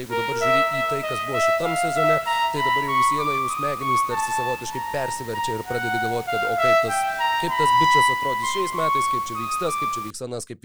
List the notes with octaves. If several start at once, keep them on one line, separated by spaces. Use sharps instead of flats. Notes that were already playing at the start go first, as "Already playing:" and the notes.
A#4
E5
E5
D#5
E5
F5
E5
A#5
B5
C#6
D6
D#6
C#6
A5
A#5
A#5
F#5
F5
E5
G5
A#5
B5
C6
C#6
D#6
D6